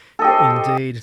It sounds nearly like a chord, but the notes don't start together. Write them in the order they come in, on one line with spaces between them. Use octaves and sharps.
A4 D#5 G4 C5